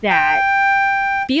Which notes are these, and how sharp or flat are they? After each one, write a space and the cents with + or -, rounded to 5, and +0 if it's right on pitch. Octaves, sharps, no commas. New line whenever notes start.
G5 +10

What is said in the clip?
that be